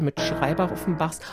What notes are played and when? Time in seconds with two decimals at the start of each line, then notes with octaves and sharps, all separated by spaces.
0.17 B1 E3 D#5 G6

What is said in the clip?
Mitschreiber Offenbachs.